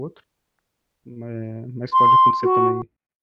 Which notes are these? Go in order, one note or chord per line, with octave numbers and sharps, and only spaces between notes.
C6
F#4